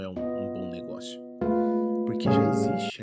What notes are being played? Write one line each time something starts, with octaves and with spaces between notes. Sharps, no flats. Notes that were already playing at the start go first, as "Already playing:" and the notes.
B3 F4 D#5
G#3 A3 F4 B4
A2 G3 C#4 G#4 F5
F5